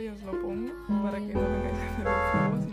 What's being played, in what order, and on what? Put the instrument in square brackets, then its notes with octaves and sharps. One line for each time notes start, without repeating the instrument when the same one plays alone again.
[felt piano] F4
[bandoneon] G3 [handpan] G#3
[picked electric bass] E1 [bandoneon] A2 G5 [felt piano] B3 F#4 [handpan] G#4
[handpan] G#4 B4 [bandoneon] A4 C#5 F5
[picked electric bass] C3 D#3 G3 [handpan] D#4